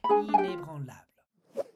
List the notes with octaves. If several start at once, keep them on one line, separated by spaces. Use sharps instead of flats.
B5
D4 G#4 G#5
D4
G#5
G4 G5
F4